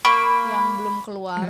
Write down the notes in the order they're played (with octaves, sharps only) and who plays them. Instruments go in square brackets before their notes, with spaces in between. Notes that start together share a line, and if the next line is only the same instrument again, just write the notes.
[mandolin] A#3 [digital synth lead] B5 [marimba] C#6